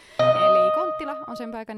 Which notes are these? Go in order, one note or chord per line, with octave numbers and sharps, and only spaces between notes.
D#5